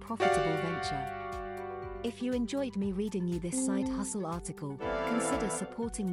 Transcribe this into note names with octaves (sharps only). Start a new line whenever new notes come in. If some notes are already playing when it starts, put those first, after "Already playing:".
F#4 G4 D5 F5 F#5
C4
E3 B3 C4 E4 A4 D5 F5